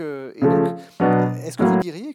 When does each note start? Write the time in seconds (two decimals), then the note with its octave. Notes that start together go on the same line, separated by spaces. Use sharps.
0.41 C#3 F3 A3
1.00 B2 F#3 B3 D4
1.59 A2 F#3 A#3